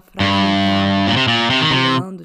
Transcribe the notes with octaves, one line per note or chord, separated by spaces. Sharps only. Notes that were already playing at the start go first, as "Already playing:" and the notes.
G2
A#2
C3
A#2
C3
D#3
C3